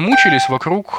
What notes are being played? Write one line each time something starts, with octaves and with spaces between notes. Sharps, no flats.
G5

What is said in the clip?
мучились, вокруг